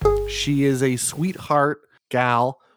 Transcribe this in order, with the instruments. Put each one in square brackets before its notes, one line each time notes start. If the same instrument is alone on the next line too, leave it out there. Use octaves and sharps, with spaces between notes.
[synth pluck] G1 G#4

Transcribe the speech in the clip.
she is a sweetheart gal